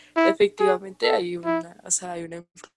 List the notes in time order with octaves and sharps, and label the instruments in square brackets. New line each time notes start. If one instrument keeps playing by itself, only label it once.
[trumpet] E4
G#4
A4
E4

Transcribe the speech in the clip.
efectivamente hay una, o sea, hay una